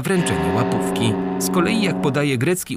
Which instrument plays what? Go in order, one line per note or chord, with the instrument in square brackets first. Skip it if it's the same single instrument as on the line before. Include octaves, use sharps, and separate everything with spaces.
[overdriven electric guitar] F#2 C3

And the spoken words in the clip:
wręczenie łapówki. Z kolei, jak podaje grecki